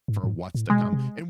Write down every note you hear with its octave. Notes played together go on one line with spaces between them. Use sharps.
G#2
G#2
A2
B2 G#3
C3